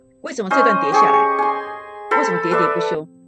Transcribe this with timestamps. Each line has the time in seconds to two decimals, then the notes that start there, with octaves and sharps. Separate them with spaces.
0.50 C#4 C5 D#5
0.92 G4 G#4 C#6
1.39 G#5 C6
2.11 A4 C5 B5
2.51 A4 B4 D5 E5